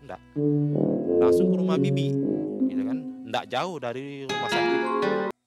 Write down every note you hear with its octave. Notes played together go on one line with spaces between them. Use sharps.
D3
D#1
F2
F#3
C#3
G#1
C4
G#4
A#3 F4 B5
C#4 F#4 G#4
C5 C6 C#6
G3 F#4 G4 A4